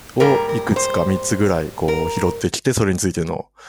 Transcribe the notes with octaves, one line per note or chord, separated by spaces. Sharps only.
G#2 G3 A#3 A#4
A#4
C5
A#4